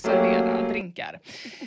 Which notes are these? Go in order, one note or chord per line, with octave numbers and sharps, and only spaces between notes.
F#3 A3 A#3 C#4 F#4 G4